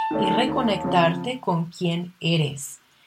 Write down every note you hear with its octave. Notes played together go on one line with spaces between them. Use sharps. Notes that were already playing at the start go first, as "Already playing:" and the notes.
Already playing: A5
D#3 A3 C#4
D#2
C#3 F3 C4